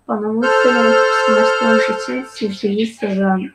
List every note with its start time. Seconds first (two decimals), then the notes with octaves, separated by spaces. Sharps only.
0.42 A4 C5 F6 G6